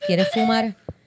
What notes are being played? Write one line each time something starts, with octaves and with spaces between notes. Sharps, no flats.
D5
D5
F5
F#5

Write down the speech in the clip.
¿Quieres fumar?